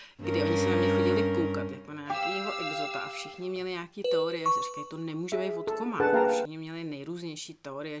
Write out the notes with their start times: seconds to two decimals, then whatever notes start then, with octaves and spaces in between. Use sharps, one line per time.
0.22 G2 C#4 A#4
2.10 G4 F5 E6
4.04 B4
4.46 C#6
5.32 G#4 E5
5.67 A4
6.00 D4 G#4 A4 B4 F#5 A5
6.13 A#3 B4 F5 G5 A5 A#5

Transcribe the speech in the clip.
kdy oni se na mě chodili koukat jako na nějakého exota a všichni měli nějaký teorie, říkají, to nemůže být od komáru a všichni měli nejrůznější teorie.